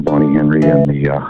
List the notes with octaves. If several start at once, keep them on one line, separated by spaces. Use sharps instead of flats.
D4
E3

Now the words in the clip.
Bonnie Henry and the